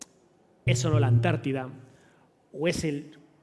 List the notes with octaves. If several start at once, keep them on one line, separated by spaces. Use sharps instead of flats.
B2
A#2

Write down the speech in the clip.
es o no la Antártida o es el